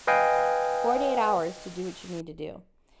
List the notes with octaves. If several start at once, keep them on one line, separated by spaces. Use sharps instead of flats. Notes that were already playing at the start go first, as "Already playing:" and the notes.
B4 D#5 F5 G5 G#5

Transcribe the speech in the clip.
Forty eight hours to do what you need to do.